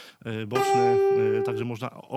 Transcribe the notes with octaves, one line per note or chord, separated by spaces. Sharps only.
G4